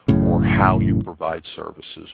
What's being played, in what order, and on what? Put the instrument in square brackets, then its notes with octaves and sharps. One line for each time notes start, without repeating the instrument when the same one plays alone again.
[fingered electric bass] A1 F#2 A2 C#3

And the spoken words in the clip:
or how you provide services.